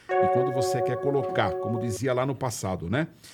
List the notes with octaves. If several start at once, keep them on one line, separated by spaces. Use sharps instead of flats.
F#4 C#5